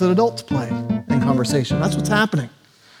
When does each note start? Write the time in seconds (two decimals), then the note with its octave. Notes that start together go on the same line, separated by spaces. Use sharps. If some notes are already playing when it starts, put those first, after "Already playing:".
Already playing: A#2 A3
0.50 A3 D4
0.54 A#2
0.70 A#3
0.89 A3
1.10 A#2 A3 A#3
1.21 A#3
1.30 C4
1.49 D4
1.70 D2 D3 F3 A3 D4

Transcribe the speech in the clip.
that adults play in conversation. That's what's happening.